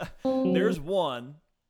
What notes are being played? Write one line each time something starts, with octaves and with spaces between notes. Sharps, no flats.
C4
F#3